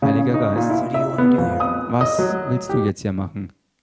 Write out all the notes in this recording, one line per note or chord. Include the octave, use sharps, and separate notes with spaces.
C#3
D#4
A#2
E4
E5
B3
F2
D#6
D#5
F#3
G4